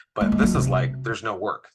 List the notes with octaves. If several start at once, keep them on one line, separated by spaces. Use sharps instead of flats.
G#3
G#3
F#3
C3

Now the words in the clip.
But this is like there's no work.